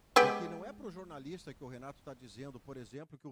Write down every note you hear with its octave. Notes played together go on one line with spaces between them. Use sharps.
G#3 B3 G4